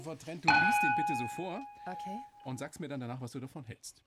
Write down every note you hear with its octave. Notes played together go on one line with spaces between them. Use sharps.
G#5 F#6